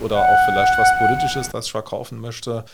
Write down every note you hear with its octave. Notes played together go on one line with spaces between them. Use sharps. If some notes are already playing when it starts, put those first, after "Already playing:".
F#5